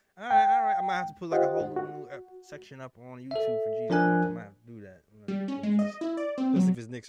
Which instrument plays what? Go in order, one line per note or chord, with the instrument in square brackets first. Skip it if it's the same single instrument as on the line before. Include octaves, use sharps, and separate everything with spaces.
[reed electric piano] G5
F4 G4 C5 D#5 F#5
F#4
[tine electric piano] A4 E5
F3 D4 A#4 G#5 F#6
[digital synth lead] G3
C#4
G#3
D#5
E4
D5
C4
F#3